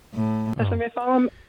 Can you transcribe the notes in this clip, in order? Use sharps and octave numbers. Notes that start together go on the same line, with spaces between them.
A2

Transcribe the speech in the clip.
það sem við fáum